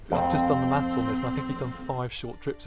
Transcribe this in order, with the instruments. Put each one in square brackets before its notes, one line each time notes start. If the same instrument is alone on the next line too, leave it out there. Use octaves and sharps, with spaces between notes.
[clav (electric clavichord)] F2 G5 [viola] C4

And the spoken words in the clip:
I've just done the maths on this, and I think he's done five short trips